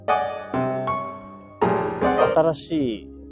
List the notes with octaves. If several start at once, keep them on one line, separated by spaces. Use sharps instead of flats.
D5 D#5 F#5 G#5 D6
C3
C#6
A#2 F3 G3 A3 G#4 A#5
G#3 C4 D5 F#5
A#4 C5 D5 D#5